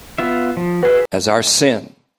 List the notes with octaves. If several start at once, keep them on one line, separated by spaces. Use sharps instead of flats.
B3 F4 E5
F3
F#4 G#4 B4 E5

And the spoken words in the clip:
As our sin